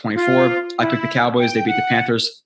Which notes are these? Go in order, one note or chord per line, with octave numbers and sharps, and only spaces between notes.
F4
E4
G5
F#5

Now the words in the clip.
24. I picked the Cowboys. They beat the Panthers